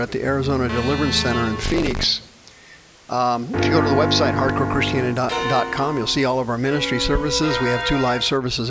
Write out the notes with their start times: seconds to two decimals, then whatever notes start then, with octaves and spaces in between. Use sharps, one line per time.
0.25 E2 A2
0.70 A3
3.54 G1 F4
5.29 C4 F4 A#4 F#5
6.63 C#4 B4
7.42 D#4 F5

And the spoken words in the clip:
at the Arizona Deliverance Center in Phoenix. Um, if you go to the website, hardcorechristianity.com, you'll see all of our ministry services. We have two live services